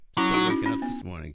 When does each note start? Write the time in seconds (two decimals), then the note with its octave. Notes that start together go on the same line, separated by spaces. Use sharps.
0.18 F#3 C#4 E4
0.34 D#4 F#4
0.49 C#4 E4
0.66 C#4
0.82 B3